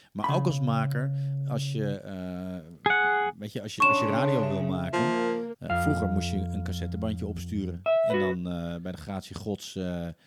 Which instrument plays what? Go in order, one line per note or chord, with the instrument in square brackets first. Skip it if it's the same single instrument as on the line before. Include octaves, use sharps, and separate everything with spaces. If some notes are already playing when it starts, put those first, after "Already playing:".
[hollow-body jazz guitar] C#3 B5
[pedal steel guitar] G#4 F#5
[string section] C#3 [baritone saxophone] D4 [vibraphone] C#5 C6 [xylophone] C#6 E7
[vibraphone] E5
[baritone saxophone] F3 [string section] A#3
[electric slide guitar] F2 F5
E5
F#4 B4